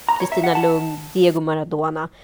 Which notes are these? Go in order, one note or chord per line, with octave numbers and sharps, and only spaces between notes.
A#5
C#5
E5
F#5
A5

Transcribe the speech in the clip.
Kristina Lugn, Diego Maradona.